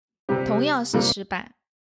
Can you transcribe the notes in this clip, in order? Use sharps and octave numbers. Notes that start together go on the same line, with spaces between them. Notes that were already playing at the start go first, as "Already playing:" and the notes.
C3 G3 C4 G4
C3 G3 A#3